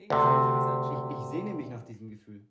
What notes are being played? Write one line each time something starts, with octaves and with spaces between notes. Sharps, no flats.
D2 C3